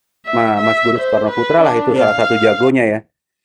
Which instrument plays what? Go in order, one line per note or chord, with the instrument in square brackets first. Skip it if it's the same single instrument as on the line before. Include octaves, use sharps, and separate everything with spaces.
[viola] E5
E5
C5
B4
D4
F5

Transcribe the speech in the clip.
Mas Guru Soekarno Putra lah itu yeah. salah satu jagonya ya.